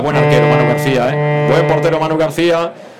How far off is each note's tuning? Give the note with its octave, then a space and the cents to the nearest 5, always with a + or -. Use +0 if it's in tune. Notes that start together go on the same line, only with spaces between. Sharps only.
D3 +15
D3 +15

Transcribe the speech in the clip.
Buen arquero, Manu García, ¿eh? Buen portero, Manu García.